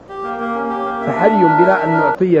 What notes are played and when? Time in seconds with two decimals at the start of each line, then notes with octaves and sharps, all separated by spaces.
0.09 G4
0.24 A#3
0.40 A#3
0.54 C#4
0.69 G4
0.85 A#3
1.01 E5
1.16 D4
1.32 D4
1.47 A#4
1.62 E5
1.78 D4
1.92 A#4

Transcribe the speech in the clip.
فحري بنا أن نعطي